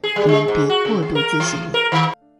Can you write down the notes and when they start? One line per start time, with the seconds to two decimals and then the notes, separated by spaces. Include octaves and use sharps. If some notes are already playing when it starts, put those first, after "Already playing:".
0.04 G#4
0.16 G3
0.29 G#3
0.48 G#2
0.69 F#4
0.85 C#3
1.02 E3
1.15 A#4
1.40 E3
1.74 A#4
1.92 D#3